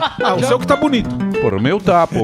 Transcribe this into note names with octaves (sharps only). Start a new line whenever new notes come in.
B4
B2
F2
F5
B1
B2
G3
A4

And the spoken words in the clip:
Ah, o seu que tá bonito. Pô, o meu tá, pô.